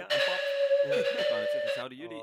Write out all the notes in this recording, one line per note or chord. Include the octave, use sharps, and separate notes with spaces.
D5
C#5
B4
C#5
D5
C#5